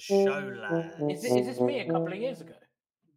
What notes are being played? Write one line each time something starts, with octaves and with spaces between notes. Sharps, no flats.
G3
E3
D3
B2
B2
E3